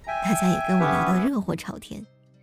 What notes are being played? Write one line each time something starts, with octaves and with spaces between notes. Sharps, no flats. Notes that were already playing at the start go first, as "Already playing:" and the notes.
E5 G5 G#5
B3 C#4 G4 B4 C#5 E5